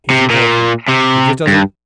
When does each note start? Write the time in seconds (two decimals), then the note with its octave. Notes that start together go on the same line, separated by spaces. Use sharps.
0.10 C3
0.30 A#2
0.89 C3
1.47 G2